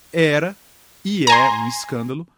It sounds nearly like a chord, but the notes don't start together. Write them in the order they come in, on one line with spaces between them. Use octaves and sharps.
A#5 G#5 C6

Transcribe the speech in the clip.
era e é um escândalo,